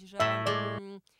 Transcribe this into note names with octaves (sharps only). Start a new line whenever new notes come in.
A2 E5
G#3 D5